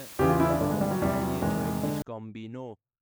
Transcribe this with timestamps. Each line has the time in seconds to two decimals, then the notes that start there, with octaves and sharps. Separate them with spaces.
0.19 E2 C#3 E3 G4
0.29 F4
0.40 E4
0.50 D4
0.60 G2 D3 D4
0.70 G#3
0.81 G3
0.91 F#3
1.01 E2 C3 E3 G3
1.22 F#3
1.42 E2 C3 D#3 G#3
1.83 D3